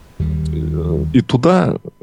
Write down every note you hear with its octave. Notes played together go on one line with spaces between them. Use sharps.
D#2 G3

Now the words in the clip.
и туда